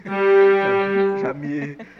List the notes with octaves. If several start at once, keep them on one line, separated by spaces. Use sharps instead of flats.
G3